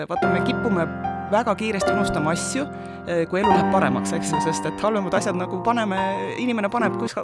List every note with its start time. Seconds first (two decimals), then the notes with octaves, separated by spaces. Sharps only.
0.16 G5
0.22 F2 C3 G3 F5
1.04 G5
1.81 D5
1.86 F2 C3 G3 F5
3.44 A#5
3.50 G2 G3 G5
4.33 A#5
5.15 A#2 F3
5.97 A#5
6.80 A#2 G3